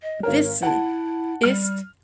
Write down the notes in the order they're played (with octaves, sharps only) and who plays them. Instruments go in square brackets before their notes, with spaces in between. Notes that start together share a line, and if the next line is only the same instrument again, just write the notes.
[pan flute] D#5
[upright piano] G#1 A#4 [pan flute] C#5
[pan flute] E4 [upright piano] F#5 A5
[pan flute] G3 [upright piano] F6